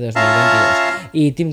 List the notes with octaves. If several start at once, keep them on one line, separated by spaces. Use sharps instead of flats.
C#4 F4 E5 F5 A5 A#5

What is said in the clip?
2022. Y Tim